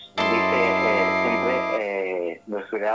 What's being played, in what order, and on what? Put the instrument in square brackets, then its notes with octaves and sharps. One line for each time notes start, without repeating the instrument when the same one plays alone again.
[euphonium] F#2 [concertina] E4 D#5 D6 [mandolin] A4 C6 [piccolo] C7